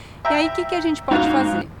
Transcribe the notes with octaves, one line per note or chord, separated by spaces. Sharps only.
E5 G5 A#5
G#2 D#4 F#4 F5